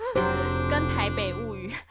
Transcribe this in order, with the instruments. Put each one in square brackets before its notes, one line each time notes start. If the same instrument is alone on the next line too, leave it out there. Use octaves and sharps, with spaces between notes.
[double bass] F1 [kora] C3 F#3 G5 [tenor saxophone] D4 [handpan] C5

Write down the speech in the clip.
跟台北物语